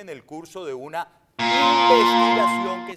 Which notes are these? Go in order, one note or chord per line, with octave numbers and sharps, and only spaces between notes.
A#2
F5 A5 C6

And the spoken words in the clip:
en el curso de una investigación que